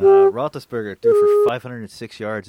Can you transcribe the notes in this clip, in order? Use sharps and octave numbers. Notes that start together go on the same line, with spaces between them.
G4
A#4
G#4